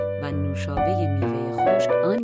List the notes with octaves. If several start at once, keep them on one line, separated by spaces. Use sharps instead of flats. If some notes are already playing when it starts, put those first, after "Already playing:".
Already playing: G2 B4 D5
F#2
G2 D5 F#5
A#2
F#5
B2 C#5 E5
C#5
B4 D5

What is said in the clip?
و نوشابه میوه خشک آن